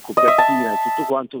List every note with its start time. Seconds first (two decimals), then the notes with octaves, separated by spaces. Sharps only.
0.17 D#5
0.28 E5
0.38 A5